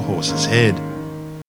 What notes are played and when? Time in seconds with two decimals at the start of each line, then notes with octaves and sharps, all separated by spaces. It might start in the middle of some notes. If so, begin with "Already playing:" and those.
Already playing: G#2 D#3 A#3 C#4
0.28 G#2 D#3 A#3 C#4
0.91 D#3